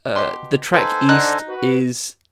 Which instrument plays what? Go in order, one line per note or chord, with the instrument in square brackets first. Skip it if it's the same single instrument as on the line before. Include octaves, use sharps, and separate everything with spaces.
[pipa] B2 G4 C6
[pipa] D#3 A#3 B4 [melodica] A4 C5 G#5
[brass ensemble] D3 [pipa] D#4 [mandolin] F#6
[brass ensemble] F#4 B4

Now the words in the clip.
Uh, the track East is